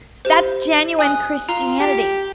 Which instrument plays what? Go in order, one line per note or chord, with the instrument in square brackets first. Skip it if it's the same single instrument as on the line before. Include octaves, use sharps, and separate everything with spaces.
[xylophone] G4 C5
G#5 D#6 F#6
[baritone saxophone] F4 [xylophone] A#5
[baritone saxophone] G4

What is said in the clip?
That's genuine Christianity.